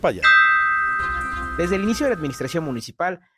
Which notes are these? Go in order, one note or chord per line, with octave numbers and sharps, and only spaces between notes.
D#6 E6 G6 B6 C7 E7